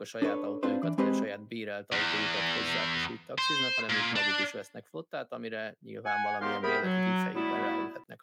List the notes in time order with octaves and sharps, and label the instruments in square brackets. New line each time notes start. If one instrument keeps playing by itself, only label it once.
[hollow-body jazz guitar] D4 A4 B4 C#5
C4 D4 F4 B4 C5
E3 D4
G#3 C4 G4 B4 C5 D#5
[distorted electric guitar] E2
C5
A#2
D4
[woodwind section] F#5 G#5
D#2 B3 D#4 G4 F5 C6
C3 B3 G#4 A#4 G5 B5
F#3
F#3 G3 A3 B3 E4